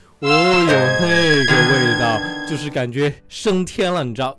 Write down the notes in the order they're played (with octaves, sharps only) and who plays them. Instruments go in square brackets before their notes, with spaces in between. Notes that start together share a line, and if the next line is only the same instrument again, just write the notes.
[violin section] F5 C6 E6
[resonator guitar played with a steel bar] G#2 C5 D#5 [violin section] G#6
[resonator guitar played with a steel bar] D3 D#3 B3